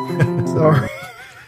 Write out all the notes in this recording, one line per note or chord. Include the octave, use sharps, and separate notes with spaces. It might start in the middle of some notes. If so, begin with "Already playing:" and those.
Already playing: C3 B5
F3
F3
C3
G#2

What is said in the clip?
Sorry.